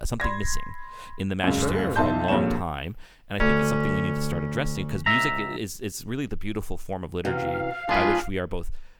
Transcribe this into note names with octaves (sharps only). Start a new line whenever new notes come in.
B5 C6 G#6 A#6
C#2 F#2
B1 D#4 E5 A5 C6 G6
A#1 F2 F#3 A#3 C#5 E7
D2 C#4
C#2 E5 A#5
F#2 C3 E3 F5
F2 G#2 F3 D4 F4 G#4 B4